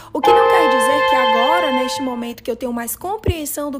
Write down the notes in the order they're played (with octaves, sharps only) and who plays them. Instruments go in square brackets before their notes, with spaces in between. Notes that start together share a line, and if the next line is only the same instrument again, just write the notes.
[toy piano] A#4 G#5 [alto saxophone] C5 [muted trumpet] A5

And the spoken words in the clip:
O que não quer dizer que agora, neste momento que eu tenho mais compreensão do